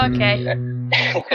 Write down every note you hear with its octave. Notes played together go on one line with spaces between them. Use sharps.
B2